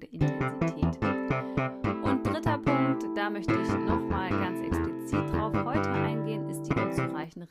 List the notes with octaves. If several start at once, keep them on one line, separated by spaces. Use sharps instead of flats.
D3 G3 C4 A4
C3
E3
E2
G2 G3 C4 A4
C3
C3
G2 A3 E4 G4
G2
G2
A2
C3 A3 E4 G4
A2 C3 A3 E4 A4
G2
E2
E2
G2 C3 A3 E4 A4
E2
G2 D3 G3 E4
E2
G2
G2
D3 G3 E4
C3
A2 E3 G3 C4
C3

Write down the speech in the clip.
der Intensität. Und dritter Punkt, da möchte ich nochmal ganz explizit drauf heute eingehen, ist die unzureichende